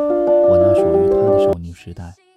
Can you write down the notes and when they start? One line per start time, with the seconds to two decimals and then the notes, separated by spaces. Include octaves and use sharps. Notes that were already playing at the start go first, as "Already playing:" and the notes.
Already playing: D4
0.10 F4
0.27 D4
0.44 D4
0.60 E4
0.78 G3
0.94 G3
1.11 C5
1.27 D4